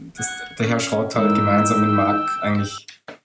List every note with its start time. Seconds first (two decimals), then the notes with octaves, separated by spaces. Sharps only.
0.18 F#5 G#6
0.58 C#4
1.14 G#2 D#3 E3 G5 E6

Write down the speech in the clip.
dass der Herr Schrott halt gemeinsam mit Marc eigentlich,